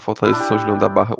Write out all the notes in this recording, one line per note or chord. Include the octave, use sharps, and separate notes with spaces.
E4
D4
G4